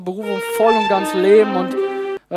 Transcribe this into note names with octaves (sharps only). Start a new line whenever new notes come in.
A#4
A5
D#4
C4
G4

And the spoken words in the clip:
Berufung voll und ganz leben und äh,